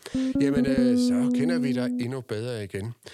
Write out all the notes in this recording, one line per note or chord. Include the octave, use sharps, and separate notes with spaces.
C4
C#4
B3
C4
B3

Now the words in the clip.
Jamen, øh, så kender vi dig endnu bedre igen.